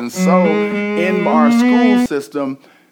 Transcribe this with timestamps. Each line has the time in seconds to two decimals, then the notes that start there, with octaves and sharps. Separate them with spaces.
0.15 F#3
0.45 G#3
0.74 G#3
1.32 A#3
1.61 B3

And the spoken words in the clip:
And so in our school system,